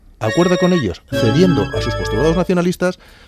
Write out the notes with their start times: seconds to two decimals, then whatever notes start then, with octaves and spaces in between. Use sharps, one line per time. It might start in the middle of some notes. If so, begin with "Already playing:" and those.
0.24 C#5 A#6
1.11 A1 C3 C#4 E6 G6 G#6
1.70 G#1 A4 D5 G#6